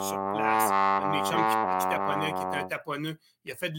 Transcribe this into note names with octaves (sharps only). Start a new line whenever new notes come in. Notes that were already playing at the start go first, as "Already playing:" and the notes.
Already playing: G2
A2
G2
G2
A2
F#2
G2
F#2